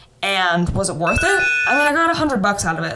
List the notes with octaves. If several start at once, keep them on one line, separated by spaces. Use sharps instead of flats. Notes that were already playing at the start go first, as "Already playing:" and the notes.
E7
F#6
A6
D#7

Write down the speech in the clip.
And was it worth it? I mean, I got a hundred bucks out of it.